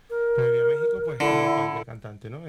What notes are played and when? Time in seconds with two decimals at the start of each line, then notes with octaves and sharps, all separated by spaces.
0.10 A#4
1.20 D3 E4